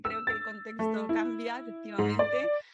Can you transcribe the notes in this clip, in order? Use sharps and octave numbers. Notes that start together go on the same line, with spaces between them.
E6
A6
A3
E4
G#2
D5